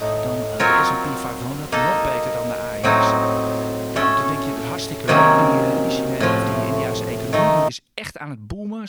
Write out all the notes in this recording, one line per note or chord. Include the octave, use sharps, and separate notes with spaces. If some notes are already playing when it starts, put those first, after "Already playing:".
Already playing: A2 A3 D#4 A4 D#5
F#3 C4 F4 A#4 C#5
A#3 D#4 A4
A2 F#3 C4 D#4
A3 C#4 A4
C3 D#3 F#3 A#3 C#4
A2 F3 A3
D#3 A3 D#4